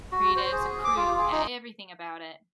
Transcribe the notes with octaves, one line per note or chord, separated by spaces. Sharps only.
F#4
C5
G#4
D6
F4
G#4
D#4